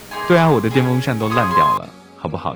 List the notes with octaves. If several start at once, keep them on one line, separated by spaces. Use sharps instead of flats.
A#3 D#4 G#4 G#5 C6
C#4 F4 G#4
C#6
C#4 F4 G#4 C6 D#6
G#5 C6
G#5